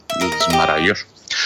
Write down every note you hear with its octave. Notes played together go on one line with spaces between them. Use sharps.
E5
A#4 D#5
D#5
E5
G4 D#5